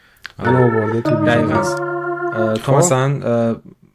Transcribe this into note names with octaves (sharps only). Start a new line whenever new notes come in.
G4 A4 A#5 F#6
D3 D#4 D#5
F4 C#5 A#5 D6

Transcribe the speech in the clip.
آره. اونو آورده تو تو خب. مثلا